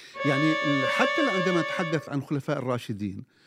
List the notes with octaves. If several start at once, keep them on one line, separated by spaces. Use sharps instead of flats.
C#5 D5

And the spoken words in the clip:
يعني حتى عندما نتحدث عن الخلفاء الراشدين